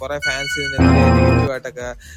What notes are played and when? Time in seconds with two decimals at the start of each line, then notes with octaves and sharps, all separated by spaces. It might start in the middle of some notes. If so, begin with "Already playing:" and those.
0.22 F#6 C#7
0.78 E2 A#2 C4 D#7